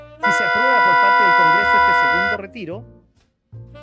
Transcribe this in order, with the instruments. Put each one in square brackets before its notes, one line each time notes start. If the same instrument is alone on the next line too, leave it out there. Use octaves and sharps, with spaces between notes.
[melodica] B4 F5 B5